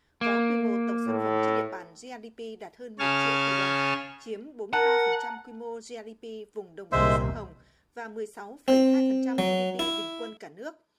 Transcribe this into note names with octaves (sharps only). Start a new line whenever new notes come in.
A#3
A2
C#3 C#5 G#5 A5 F6
A#4 F#5 A5 A#5 F#6
C2 A#2 D#3 G#3 C5 E5
C4
F#3
E4